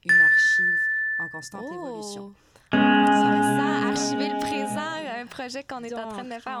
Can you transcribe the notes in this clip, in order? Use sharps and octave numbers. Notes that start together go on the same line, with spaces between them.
A6
G#3 B3 C#4